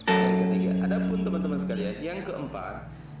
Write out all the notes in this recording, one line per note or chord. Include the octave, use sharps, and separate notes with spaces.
F#2 A4 A#4